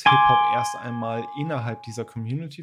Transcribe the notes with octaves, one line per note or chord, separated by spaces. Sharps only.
G#5 C6 D6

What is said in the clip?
Hip-Hop erst einmal innerhalb dieser Community